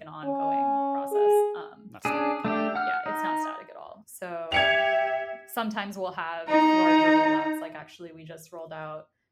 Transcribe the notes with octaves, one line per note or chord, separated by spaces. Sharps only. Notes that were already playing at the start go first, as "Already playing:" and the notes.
C#4
G#4
C#4 D4 G#4
A3 D4 G4
F#5 F6
D#4
G4 E5 G5 G#6 C#7 F7
D#4 A#5